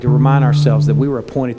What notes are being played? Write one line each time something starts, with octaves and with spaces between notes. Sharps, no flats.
D3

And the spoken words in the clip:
to remind ourselves that we were appointed